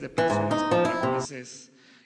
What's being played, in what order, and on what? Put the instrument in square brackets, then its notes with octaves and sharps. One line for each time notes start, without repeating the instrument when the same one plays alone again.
[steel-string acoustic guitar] E3
G#2
D#4
F3
E4
C3